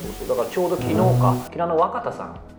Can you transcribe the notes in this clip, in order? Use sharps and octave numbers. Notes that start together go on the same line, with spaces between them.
B2
G#2
A3
B2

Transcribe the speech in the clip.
そうそう。だからちょうど昨日か。昨日の若田さん